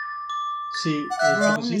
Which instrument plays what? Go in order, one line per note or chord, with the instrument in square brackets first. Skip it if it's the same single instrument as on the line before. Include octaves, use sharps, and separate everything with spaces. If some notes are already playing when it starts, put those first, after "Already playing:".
Already playing: [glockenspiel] D6 A6
D6
A6
[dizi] F#5
[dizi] E5 [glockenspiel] F#6
[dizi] D5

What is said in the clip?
Sí, eh, Brown sí.